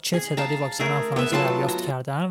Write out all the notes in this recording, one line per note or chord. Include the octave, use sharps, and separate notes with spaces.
G#4
F5 A5 A#5
A3 G#4 A#4
B3 E5
F#3 F4 A4 A5
A#5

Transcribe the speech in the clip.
چه تعدادی واکسن آنفولانزا دریافت کردن